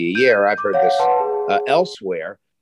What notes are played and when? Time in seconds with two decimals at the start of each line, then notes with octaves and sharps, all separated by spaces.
0.15 G6 D#7
0.58 D6
0.73 C#5 F5 F#5
0.99 B4 F#5 A5 C6
1.20 G#4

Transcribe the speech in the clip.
a year. I've heard this uh, elsewhere.